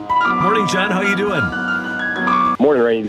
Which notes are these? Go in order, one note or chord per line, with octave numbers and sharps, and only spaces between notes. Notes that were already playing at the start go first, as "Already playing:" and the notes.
Already playing: G#2
B5
F6
F#3 B3 D6
D6
G#2
G#6
F#3 B3
F6
G#2
F6
F#3 B3 F#6
F6
G#2 F#6
G#6
F#3 B3 G#6
D6
C#6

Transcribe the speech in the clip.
Morning, John. How you doing? Morning, Randy.